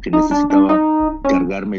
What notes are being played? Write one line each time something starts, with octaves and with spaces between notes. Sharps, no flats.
D#4
D4
D4
D#4
C#4